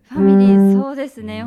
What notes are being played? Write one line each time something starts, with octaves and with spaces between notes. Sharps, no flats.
G3